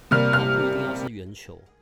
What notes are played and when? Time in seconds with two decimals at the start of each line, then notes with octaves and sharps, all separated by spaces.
0.11 C3 G3 A#3 F6
0.33 F6